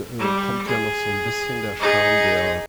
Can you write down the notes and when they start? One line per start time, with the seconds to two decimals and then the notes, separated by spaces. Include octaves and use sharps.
0.19 G3
0.68 G#4
1.80 D#4 G#4